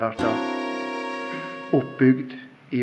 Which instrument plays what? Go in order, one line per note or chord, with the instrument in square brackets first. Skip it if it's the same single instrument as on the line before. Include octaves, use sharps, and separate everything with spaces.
[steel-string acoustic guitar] C4 F#4 F5 [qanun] D4 E4 [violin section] A#4 [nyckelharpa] C#5